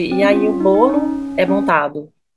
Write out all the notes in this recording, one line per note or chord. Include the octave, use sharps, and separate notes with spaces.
C4
C#4
F4
D#4
D#4
C#4
C#4